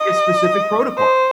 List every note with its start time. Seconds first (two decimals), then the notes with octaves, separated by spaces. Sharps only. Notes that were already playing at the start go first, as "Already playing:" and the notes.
Already playing: D#5
0.97 C5